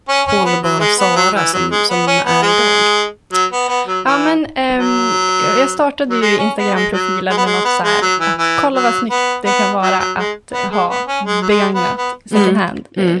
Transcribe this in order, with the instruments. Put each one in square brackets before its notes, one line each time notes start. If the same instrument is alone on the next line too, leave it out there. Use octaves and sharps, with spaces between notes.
[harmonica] C#4
C#4
B3
F#3
G#3
B3
F#3
E3
F#3
G#3
B3
C#4
B3
G#3
F#3
B3
B3
F#3
E3
F#3
F#3
G#3
C#4
B3
G#3
F#3
G#3
B3
G#3
B3
G#3
F#3
E3
E3
F#3
B3
B3
F#3
F#3
G#3
B3
G#3
B3
C#4
G#3
F#3
G#3
B3
B3
B3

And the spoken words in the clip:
hållbara Sara som, som är idag? Ja men ehm, jag startade ju Instagram-profilen med något så här att kolla vad snyggt det kan vara att ha begagnat second Mm, hand, mm.